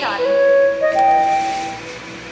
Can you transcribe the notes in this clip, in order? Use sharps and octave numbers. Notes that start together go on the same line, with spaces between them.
B4
C#5
D#5
G5